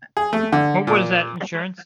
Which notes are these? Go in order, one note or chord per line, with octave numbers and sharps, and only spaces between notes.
G#4
A3
D3
A#2